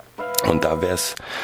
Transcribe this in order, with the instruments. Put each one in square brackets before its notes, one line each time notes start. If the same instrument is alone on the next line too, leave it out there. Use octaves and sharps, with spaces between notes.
[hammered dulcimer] B4 E5 F5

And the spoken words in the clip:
Und da wäre es